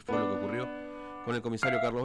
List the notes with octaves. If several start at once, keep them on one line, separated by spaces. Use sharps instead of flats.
B3 D4
E5 F5 F6 C7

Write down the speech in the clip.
fue lo que ocurrió con el comisario Carlos